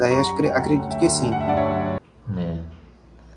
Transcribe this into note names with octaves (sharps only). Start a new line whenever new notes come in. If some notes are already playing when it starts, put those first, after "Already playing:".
Already playing: F#2
G3 A#5 C#6
F#5 A#5
F#2
G5
D2 F#5 A#5
F#3
E5 G5
D2
G2 G5
F#5
E5
G2 D5 F#5
C#5 E5
F#3